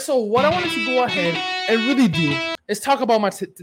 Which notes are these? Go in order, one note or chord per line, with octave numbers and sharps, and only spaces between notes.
G3
F#3
G3
E4
F#4
D4
E4
F#4
E4
E4